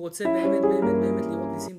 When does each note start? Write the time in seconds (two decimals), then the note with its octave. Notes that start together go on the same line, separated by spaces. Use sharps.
0.25 C#4 E4 E5
0.43 G3 C#4 C#5
0.63 G3 G#4
0.82 G2 A#3 A#4
1.02 G3
1.21 G2
1.39 C#4